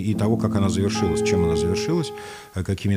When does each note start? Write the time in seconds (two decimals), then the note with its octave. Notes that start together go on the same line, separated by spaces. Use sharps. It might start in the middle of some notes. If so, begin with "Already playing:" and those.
0.13 F2 A2
0.95 G#4 G5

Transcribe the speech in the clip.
и того, как она завершилась, чем она завершилась, какими